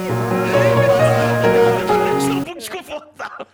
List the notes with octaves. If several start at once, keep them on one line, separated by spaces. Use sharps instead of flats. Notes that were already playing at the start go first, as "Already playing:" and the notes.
Already playing: F#3
A#2
F#3
A#2 C#5
A#2 C#5
A#2 D#5
A#2
F#3 A#4
F#3
F#3 G#4
C#3